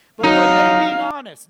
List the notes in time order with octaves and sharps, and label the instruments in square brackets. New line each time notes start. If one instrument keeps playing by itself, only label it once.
[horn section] F#3 [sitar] D#4 [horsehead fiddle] F5